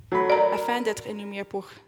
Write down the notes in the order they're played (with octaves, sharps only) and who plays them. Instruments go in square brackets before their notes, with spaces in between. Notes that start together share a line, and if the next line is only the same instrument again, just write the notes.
[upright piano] F#3 A3 B5
[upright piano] A#4 [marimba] D5 A#5